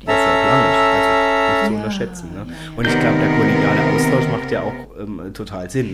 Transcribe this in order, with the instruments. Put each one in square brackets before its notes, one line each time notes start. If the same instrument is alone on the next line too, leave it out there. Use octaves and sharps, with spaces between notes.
[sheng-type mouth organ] C#4 A4 E5 A5 A#5 E6
[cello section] C3 B3 A#4 [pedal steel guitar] D#3 D5 G6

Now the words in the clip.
Was ja auch lang ist. Also nicht zu unterschätzen. Ne? Und ich glaube, der kollegiale Austausch macht ja auch ähm, total Sinn.